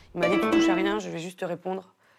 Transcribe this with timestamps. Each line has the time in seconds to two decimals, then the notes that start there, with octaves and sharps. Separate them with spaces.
0.23 D5
0.33 E4
0.42 A3
0.52 E4